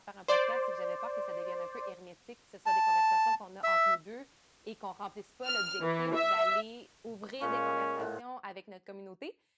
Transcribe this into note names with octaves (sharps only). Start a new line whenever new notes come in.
C5 D5
A5
E5 E6
F6
E3
E5
A#2 G#3 C#4
A2 G#3 F#5